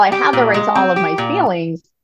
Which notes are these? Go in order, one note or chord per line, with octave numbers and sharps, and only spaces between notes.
G4
A#2
G#3
C4
G4
A#2